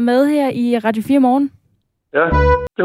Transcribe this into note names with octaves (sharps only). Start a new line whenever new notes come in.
D2 B4